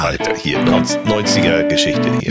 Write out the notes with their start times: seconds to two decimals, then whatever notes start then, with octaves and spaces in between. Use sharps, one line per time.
0.20 E4 A4
0.55 B2 G3 B3 D4 G4
0.72 E4
0.90 D4
1.07 E4
1.24 A2 G3 B3 D4
1.94 B2 A3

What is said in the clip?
auf, Alter, hier, 90er Geschichte hier.